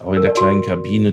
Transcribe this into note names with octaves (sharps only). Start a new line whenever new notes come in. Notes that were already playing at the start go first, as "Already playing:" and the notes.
A#4
D5
F#4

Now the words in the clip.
auch in der kleinen Kabine,